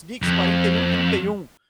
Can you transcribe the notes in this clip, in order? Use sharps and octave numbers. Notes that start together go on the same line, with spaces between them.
F2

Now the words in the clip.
Knicks 41-31.